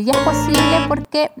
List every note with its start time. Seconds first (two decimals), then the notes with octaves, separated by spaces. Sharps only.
0.13 A1 C#4 D4 A#4 C5 C#5
0.54 C#4 E4 A#4 A5